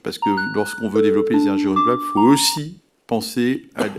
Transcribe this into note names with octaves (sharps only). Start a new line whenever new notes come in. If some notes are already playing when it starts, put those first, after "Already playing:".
A#5
F#6
A4
D4
D6
A#5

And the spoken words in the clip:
Parce que lorsqu'on veut développer les énergies renouvelables, il faut aussi penser